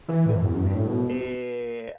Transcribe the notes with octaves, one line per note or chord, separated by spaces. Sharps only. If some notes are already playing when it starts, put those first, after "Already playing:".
E3
A2
F#2
E2
F#2
G2
A2
B2